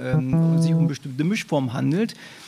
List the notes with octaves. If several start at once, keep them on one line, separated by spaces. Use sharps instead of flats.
D#3
E3